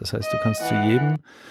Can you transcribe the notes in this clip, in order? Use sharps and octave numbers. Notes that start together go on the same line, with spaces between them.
D#5
E3 F#5